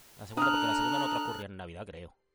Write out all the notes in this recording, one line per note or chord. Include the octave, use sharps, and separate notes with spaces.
D4 A4 A#5 D#6 F6 F#6